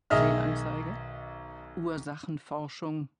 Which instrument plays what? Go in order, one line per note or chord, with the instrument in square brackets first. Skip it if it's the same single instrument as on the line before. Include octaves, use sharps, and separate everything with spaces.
[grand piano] B1 D#3 G#4 D#5 E5 F6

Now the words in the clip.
Fehlanzeige? Ursachenforschung